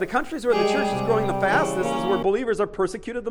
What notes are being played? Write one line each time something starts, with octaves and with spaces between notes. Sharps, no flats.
G3 G#3 G4 G#4
C3
C#3 E3
A#3 C#4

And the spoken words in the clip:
the countries where the church is growing the fastest is where believers are persecuted the